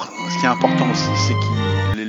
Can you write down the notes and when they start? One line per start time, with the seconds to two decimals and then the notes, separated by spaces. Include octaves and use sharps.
0.14 F3 B5 C#7
0.58 D#3 F3 C4 D#4 F4 G4
0.99 G#1 C6
1.55 G2 D4 A#4 A#6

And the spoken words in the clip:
ce qui est important aussi, c'est que